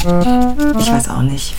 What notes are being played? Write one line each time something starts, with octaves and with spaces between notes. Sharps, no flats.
F3
B3
D4
A3
A#3